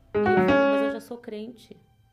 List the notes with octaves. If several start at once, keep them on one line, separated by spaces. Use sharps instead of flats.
G#3
F#4
F#3
C#4